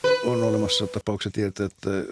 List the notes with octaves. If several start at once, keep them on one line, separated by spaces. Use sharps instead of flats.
B4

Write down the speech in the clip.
on olemassa tapauksia tietää, että